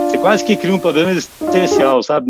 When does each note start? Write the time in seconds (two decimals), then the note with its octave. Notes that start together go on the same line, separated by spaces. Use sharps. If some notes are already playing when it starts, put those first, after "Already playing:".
Already playing: D4 F4
1.41 D#4
1.47 D4 F4
1.71 G#4
1.75 D#4 G4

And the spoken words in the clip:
Você quase que cria um problema existencial, sabe?